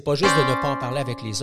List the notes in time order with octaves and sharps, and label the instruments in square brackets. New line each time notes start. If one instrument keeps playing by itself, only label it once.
[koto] C#4 C5 D5 G5